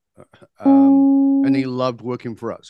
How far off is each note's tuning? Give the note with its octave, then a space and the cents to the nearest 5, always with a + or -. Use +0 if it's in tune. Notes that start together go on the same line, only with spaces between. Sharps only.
C#4 -20